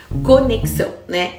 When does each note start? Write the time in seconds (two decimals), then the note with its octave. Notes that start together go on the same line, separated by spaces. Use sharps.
0.11 E1 C#3
0.26 F#1 E2
0.43 F#1
0.63 D2 D#3